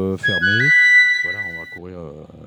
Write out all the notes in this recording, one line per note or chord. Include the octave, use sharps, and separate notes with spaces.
G#6
F#6
B6